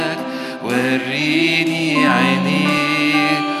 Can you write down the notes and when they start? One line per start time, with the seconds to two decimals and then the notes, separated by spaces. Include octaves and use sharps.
1.95 C4 C6
2.08 F#3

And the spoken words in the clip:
وريني عينيك